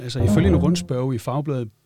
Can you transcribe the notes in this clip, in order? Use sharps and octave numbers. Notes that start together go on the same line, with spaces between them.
G2
G#3
B2
F2
F3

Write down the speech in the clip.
Altså ifølge en rundspørg i Fagbladet